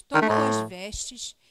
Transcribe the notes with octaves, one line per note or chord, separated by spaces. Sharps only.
D#3
A3
A2